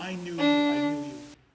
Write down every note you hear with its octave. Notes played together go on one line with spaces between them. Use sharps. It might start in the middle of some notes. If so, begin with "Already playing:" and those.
D4